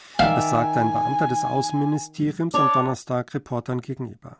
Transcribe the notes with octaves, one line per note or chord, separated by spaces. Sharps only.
D#3 D5 E5 F5 G#5
D4 C#5 D6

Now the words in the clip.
Das sagt ein Beamter des Außenministeriums am Donnerstag Reportern gegenüber.